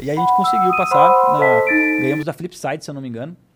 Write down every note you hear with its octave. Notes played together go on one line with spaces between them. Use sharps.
F#5 B5
F#5 E6
D#6 D#7
C5 F#5 B5 C6 E6
A4 C5 D#5 A5 B6
D#4 A6 D7